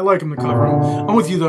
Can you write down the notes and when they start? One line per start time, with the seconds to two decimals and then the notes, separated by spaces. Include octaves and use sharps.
0.37 B2
0.49 A#2
0.61 D3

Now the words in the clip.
like them to cover them. I'm with you though.